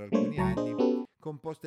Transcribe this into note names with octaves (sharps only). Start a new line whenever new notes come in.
G3 A3 A#3 D4 C5 C#5
C#2 F#3 A5 A#5 C#6
D4 G#4 C5 D#5
B3 C#4 F#4 G4 A4 B4